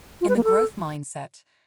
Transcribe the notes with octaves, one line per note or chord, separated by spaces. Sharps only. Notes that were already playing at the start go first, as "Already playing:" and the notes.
F4
B4
A#3
A4